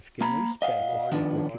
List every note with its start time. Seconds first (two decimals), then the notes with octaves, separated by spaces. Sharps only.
0.21 A#3 A#5 B5
0.62 D#5 F5 F#5
1.12 D#3 F3 B3 D4